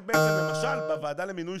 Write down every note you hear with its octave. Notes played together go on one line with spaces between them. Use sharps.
D#3